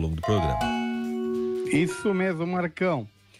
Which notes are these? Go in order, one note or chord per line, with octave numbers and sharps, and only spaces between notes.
E5 F5 C6
G#5
A#3 F#4
F4 F6